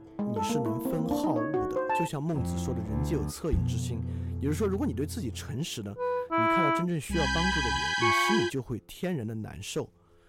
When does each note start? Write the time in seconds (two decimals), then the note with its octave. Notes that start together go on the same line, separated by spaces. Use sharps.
0.19 G#3
0.36 A4
0.49 A#3
0.66 E4
0.85 C4
0.98 A#3
1.11 D4
1.24 D#4
1.36 C#5
1.54 F#4
1.76 C5
1.89 A5
2.33 F2
2.90 D2
3.52 F2 B2
5.98 B4
6.31 E4
7.09 C2 G#5 B5 G6
8.02 F4 C#6